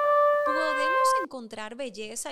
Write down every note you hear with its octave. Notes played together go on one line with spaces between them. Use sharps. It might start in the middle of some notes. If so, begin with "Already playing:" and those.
Already playing: D5
C5